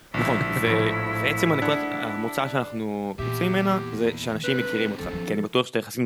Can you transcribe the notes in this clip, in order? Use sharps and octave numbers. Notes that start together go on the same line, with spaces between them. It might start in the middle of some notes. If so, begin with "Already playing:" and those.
A#1 E4
A2 F3
D4 G#4 F#5 B5
E2 A#2 G4 E5
D3 C4 B4
F3 D#4 A4
E3 F3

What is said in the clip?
נכון, ו- ועצם הנקודת המוצא שאנחנו יוצאים ממנה זה שאנשים מכירים אותך, כי אני בטוח שאתה יחסית